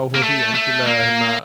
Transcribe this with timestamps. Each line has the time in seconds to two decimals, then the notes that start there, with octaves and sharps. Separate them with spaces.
0.15 A#3
0.23 A3
0.55 A3
0.87 A#3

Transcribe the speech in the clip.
áhuga á því endilega hérna